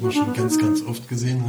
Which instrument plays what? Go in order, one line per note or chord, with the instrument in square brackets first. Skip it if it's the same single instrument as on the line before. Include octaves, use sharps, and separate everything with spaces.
[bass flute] F#4
D4
B3
F#4
D#4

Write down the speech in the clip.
wir schon ganz, ganz oft gesehen